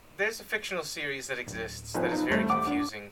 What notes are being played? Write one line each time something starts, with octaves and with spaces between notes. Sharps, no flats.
D1
B1 F3 C#4 B4
D#4
E2 G3 A3
F#5 D6
D4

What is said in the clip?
there's a fictional series that exists that is very confusing